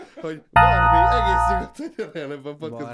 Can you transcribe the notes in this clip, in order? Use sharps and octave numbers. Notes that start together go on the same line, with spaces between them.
A#1 F5 A5 A#5 D#6 F#6